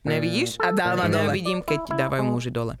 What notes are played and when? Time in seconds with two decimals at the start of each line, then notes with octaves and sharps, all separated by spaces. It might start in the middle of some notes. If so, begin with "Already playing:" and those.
0.07 A#2
0.60 A4
0.85 A#2
1.03 G#2
1.46 D5
1.68 E4
1.91 E4
2.19 G#3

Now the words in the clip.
Nevidíš? A dal ma dole. Nenávidím, keď ti dávajú muži dole.